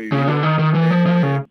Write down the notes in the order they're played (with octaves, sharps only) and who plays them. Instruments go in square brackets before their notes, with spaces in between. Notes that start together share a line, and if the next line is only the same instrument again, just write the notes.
[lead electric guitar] C#3
D3
D#3
D#3
E3
F3
F3
C#3